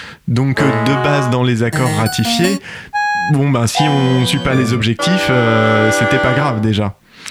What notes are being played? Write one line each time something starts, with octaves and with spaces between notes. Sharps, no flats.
A2 G#3
F#4
D#3
D#3
F#5
A#3
C#4
G#5
F3 B3 B4 C#5 F5 F#5 G#5 G6
G#2 B2 A4 D#5 D6
E3 D4 G4